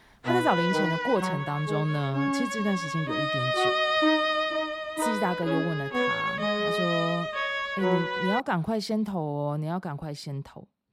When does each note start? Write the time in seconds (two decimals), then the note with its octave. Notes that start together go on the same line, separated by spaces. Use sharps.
0.25 B2 B4
0.72 D#3
1.19 F#3 C#5
1.66 G#3
2.14 C#4 C#5
3.08 D#4 D#5
3.56 F#4
4.03 D#4
4.51 D#4
4.98 D#4 B4
5.44 C#4 G#4
5.92 B3 C#5
6.40 G#3 D#5
7.34 C#5
7.81 F#3 B4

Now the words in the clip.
他在找零钱的过程当中呢，其实这段时间有一点久。司机大哥又问了他，他说：“哎，你你要赶快先投哦，你要赶快先投。”